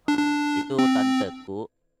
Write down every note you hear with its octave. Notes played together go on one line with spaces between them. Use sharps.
D4
D4
C4